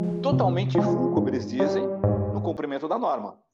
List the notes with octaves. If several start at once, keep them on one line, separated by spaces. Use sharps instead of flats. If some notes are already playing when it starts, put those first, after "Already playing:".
Already playing: F3 G#3
C3
F3 G#3
G#2
G3
G#2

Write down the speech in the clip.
totalmente full, como eles dizem, no cumprimento da norma.